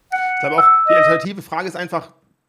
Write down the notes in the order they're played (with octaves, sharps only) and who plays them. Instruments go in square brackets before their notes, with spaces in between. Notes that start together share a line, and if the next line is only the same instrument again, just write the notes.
[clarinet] F#5
[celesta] E6
[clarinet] D#5